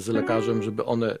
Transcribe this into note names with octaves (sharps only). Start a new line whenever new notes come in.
C#4
F#4
E4
G4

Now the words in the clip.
z lekarzem, żeby one